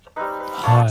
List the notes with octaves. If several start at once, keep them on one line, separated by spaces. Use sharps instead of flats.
G3 C4 D#4 B4
B4
F3 A3 D4 F4 C#5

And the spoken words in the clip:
はい。